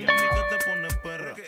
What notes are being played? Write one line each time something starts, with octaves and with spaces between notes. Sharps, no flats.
D5 C#6